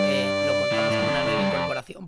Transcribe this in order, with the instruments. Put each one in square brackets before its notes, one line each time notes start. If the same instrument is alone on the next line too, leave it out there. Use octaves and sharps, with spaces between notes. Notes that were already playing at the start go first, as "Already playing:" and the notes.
Already playing: [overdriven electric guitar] G2 [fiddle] D5
[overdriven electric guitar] A2
A2
G2
F2
A2
G2
F2